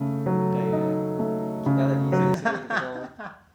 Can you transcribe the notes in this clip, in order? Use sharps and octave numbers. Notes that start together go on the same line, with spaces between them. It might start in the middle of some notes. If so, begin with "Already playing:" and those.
Already playing: C#3 A3
F#3
D#4
A3
C#3
F#3